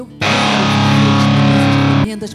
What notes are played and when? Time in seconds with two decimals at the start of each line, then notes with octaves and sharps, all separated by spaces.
0.22 G#2 C#3